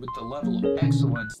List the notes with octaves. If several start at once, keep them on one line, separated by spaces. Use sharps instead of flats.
C6
F#3 A#3
C#4 G#4 A#4 C#5
B2 D3 D#3 C#4 D4
F#6